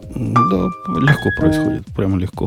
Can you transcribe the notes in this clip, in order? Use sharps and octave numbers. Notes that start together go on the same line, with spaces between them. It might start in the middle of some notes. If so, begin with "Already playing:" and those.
D6
G#6
D#3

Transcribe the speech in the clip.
Да, легко происходит, прямо легко.